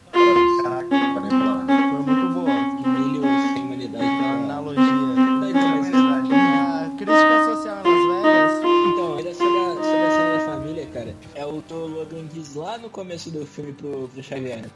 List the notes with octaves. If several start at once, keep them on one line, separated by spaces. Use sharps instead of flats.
F4
C#4
C4
C#4
C4
C#4
C4
C#4
C#4
C4
C4
C#4
C4
C#4
D#4
F4
D#4
F4
F4
D#4